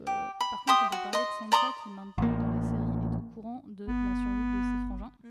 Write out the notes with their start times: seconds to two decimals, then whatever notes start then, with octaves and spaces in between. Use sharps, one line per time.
0.07 G4
0.40 B5
0.67 G4 E5 C6 D#6
0.92 F#4
1.13 D#5 C6
1.52 D5 A#5 C6 D#6
2.18 A1 A#3
3.88 G1 B3